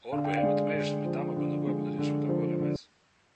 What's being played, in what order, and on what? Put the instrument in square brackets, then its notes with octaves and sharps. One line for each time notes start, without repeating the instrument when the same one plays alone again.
[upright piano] D3 F5
G5
D5 F5
G#3
D3
F3
D3
G#3
D3
F3
D3